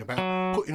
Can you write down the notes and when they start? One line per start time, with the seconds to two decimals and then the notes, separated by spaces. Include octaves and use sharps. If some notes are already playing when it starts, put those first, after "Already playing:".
0.18 F#3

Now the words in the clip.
about putting